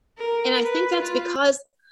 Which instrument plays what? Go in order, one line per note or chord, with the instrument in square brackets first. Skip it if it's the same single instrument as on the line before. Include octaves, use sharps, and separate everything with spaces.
[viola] A#4
B4
F4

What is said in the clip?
And I think that's because